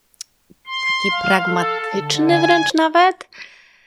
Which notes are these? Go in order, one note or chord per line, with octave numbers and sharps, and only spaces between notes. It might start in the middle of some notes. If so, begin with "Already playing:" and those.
C6
F5
A4
D3
G#5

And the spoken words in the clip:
taki pragmatyczny wręcz nawet.